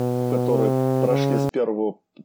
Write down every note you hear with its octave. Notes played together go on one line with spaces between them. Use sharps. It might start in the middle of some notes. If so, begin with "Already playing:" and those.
Already playing: B2
C3
C#3